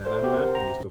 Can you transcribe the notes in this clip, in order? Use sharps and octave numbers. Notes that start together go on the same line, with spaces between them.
D2 C5 C6
B3 F#4 G4 F#5
C3 A#4
A#5